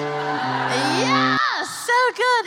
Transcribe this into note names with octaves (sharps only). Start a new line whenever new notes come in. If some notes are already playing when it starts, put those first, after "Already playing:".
Already playing: D3 D4
C3 C4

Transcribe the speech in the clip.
Yeah, so good.